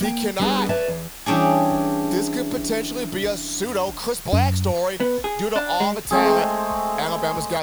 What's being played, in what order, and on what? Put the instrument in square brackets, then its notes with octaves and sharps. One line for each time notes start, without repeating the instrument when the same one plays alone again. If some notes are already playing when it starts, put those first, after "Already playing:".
[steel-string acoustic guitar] A#3 G5
G3 B3 D4 G#4
B4 C#5 D5 E5 A5
E2
[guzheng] E3 G3 C#4 D4 G#4
[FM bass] F#2
[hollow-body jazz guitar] B3
G#4
D4
G#3
[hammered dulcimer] G#3 A3 C4 G#4